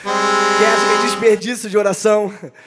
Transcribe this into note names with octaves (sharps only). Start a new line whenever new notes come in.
G3 G#3 C4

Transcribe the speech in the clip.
Quem acha que é desperdício de oração?